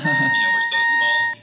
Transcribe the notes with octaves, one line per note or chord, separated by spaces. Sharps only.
A#5
A#5